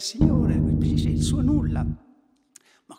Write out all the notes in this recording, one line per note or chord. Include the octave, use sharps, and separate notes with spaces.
G1 D#2